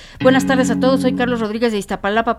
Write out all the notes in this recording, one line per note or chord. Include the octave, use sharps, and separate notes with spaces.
F#2 C#3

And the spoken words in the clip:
Buenas tardes a todos, soy Carlos Rodríguez de Iztapalapa.